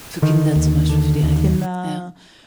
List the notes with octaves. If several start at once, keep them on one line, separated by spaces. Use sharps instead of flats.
D3 D#3
D#2
D3
D#2